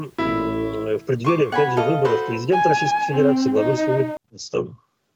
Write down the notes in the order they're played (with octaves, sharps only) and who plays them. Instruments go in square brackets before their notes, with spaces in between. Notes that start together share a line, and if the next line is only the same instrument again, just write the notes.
[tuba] A1 [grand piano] E4
[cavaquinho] C5 C#6 D6
F#5 G#5 B5
A4 D#5 F5
F#4 A4 B4 C5
[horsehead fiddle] G#5
C4
D#4